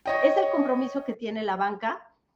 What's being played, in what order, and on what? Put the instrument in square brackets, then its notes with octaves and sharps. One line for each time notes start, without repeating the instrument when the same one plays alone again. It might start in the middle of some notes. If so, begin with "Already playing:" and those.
[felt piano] C#5 D#5 G5